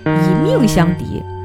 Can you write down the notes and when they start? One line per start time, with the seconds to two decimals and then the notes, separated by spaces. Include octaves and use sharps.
0.06 D#3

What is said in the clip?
以命相抵，